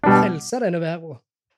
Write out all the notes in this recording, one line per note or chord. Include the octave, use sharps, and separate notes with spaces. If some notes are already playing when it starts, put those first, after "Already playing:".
B2 G3 D4